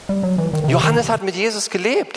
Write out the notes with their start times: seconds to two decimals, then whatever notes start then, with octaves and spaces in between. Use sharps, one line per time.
0.09 G3
0.23 F#3
0.38 E3
0.53 D#3
0.64 D#3
0.68 C3
0.84 D#3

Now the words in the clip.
Johannes hat mit Jesus gelebt.